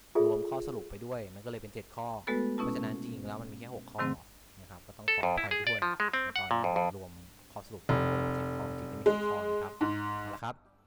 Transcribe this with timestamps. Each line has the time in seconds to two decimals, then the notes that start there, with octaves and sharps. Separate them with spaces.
0.15 F4 G#4 A4 C#5 D5 E5
2.27 G#3 A3 B3 F#4 A4 B4
2.58 B2 C#4 E4 A5
3.98 G#2 C3 D#3 F#3 A3 C4
5.08 A4
5.23 F2
5.38 E4
5.51 G#4
5.67 D5
5.82 F3
6.00 G#3
6.13 C4
6.36 F#5
6.51 A#2
6.64 F2
6.76 F2
7.89 F1
9.06 G#3
9.81 G#2